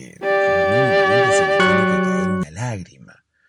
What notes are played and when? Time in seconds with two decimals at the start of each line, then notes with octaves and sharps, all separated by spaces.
0.23 G4 D5
1.59 F#3 C#6 F#6